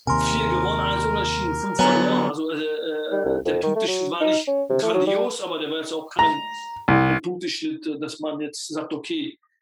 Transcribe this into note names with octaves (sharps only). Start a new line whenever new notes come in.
D#2 C3 A#4 G#5 C6
D3 F#3 B3 C#5 G#5 A#5
G3
C2
F2
D#3
A3
F#3
D#4
C#4
C3
A3
F#3
G3
A#5
C2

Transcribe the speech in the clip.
vier gewonnen, eins unentschieden, fünf verloren. Also äh, äh, der Punkteschnitt war nicht grandios, aber der war jetzt auch kein, kein Punkteschnitt, äh, dass man jetzt sagt, okay,